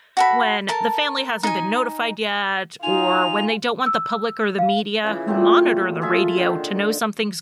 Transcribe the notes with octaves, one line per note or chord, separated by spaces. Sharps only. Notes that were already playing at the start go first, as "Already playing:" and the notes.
F#4 A4 B5
A4 A#4 A5
D#4 G#5
D#4 F4 G#5 F7
E6
F5
C#3 E3
A#2 F#3 A3 C4
F4 G#4 A4 E5
D3 D#3